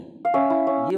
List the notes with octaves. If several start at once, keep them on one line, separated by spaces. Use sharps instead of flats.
F5
C#4 E5
E4
C#4